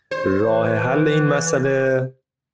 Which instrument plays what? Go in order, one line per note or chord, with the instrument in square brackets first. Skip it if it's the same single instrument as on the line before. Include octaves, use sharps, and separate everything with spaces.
[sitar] C5
[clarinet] E3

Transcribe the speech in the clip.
راه حل این مسئله